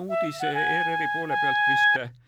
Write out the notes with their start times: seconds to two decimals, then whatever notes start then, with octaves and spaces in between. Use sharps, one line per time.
0.09 E5
0.40 F#5
0.54 G#5
1.29 G#5